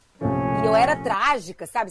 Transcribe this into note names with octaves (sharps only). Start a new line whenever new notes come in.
C2 A#2 F3 A3 C#4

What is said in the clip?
Assim. E eu era trágica, sabe?